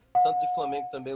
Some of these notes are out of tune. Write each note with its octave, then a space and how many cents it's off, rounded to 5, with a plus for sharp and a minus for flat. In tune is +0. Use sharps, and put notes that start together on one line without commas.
F#5 -40